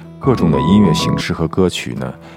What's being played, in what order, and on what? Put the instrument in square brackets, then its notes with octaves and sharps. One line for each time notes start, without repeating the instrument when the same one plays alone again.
[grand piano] C#2 C#6
B2 G#3 B3
C#2 B5
B2 G#3 B3
E2 B5
C#3 E3 B3 C#6